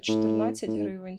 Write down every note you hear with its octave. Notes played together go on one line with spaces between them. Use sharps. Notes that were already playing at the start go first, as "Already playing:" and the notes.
A2
A2
G#2